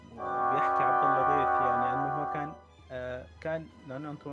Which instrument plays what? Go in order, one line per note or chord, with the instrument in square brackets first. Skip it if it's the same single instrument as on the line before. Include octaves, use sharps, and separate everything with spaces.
[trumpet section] B3 C#4 F#4 D5 D#5 G5